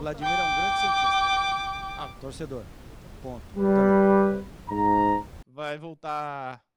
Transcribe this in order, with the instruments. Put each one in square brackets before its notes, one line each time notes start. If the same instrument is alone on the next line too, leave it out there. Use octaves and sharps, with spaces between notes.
[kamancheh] G5 D6
[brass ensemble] G3 B4
G#2 A#5